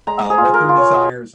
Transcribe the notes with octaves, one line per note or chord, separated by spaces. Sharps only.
G#3 A#5
G#4
F4
A#4
F4
C#5